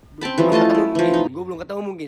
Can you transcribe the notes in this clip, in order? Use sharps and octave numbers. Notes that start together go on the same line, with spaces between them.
C4 G5 A5 B5
E3 F3 G3 C#4
A3 F4 D#5 A5
E4
E3 F3
D#4